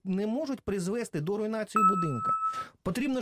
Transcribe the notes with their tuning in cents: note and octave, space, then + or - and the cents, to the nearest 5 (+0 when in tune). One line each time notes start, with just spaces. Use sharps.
E6 -20